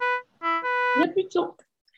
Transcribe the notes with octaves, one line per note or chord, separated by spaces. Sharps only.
B4
E4
B4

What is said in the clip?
Il n'y a plus de son.